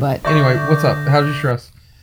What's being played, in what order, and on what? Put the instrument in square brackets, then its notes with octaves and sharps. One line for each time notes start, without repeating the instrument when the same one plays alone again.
[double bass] D3 [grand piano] D5 E5 C#6 [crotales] D6 G6 A#6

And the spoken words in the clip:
but anyway, what's up? How's your stress